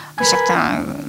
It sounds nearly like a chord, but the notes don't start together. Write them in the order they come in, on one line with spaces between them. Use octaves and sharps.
G#5 B4 B5 A#4